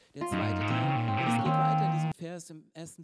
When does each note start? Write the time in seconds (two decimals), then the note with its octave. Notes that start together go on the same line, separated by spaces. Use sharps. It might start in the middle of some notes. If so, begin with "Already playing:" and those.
0.21 F4
0.32 F#2 D#4
0.42 G#2
0.51 F#2
0.61 G#2
0.70 A#2 C4
0.83 C#3
0.88 C#4
0.95 A#2
1.08 G#2 C4
1.17 C3
1.26 A#2 A#3
1.39 C#4
1.45 D#3 C4